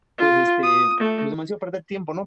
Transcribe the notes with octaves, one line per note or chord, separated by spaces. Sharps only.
F4
D#6
A3